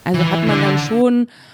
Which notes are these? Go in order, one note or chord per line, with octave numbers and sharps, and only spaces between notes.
E3
D3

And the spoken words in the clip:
Also hat man dann schon